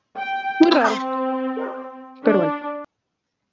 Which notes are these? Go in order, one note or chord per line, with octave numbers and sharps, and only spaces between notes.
G5
C4
D4